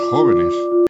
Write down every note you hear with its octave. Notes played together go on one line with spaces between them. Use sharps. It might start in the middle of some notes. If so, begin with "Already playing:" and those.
Already playing: F4 D5 D6
F4
D5
F4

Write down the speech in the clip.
jóvenes